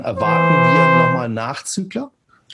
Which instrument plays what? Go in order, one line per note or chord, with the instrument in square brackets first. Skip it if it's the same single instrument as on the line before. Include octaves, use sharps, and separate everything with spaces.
[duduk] E3 [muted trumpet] C5